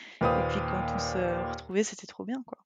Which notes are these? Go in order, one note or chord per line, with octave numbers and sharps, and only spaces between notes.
D#2 A#2 B4 C5 F5 D#6